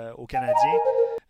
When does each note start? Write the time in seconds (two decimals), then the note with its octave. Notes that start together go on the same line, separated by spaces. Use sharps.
0.34 G5
0.47 D#5
0.54 A#5
0.60 G#5
0.72 A#4
0.84 C5
0.97 A#4